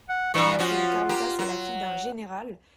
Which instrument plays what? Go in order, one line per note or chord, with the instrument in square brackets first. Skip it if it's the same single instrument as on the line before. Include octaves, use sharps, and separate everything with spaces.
[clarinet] F#5
[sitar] G2 A#2 E3 [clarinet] C#6
[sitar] F3 C#4 F#4 [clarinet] F4
[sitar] A#3 G4
F#3